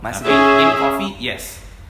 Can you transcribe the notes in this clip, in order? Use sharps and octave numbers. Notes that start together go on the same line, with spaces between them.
C#4 G#4 E5